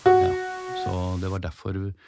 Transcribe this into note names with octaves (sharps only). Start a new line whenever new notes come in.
F#4